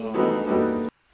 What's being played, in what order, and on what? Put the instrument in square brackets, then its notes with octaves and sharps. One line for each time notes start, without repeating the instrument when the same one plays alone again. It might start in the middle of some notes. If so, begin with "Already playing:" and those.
Already playing: [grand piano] A3
[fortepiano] G3 B3 D#4 F#4 A4
[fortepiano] G3 B3 D#4 F#4 A4 [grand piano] A#3